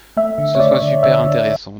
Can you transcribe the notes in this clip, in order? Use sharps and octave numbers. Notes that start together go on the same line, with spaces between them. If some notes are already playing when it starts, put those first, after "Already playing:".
A3 E5
D3
C#5
D3 D5
D3
D3 E5
D3